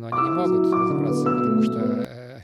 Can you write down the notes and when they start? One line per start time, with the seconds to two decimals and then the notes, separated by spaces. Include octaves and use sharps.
0.12 D6
0.18 E4 E6
0.36 F#3
0.54 E4
0.71 F#3 D6
0.90 D3
1.08 B3
1.26 B2 E6
1.45 A3
1.62 A3
1.80 B3